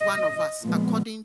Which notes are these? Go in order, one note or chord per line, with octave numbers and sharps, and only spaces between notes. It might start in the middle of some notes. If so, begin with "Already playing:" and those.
Already playing: D#5
A#2 F3 G#3 B3